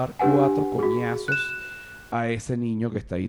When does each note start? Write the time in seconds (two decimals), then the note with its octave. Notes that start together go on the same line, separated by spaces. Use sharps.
0.19 D4 G4 B4 F#5 G#5
0.79 F#4 G#4
1.28 F#6 E7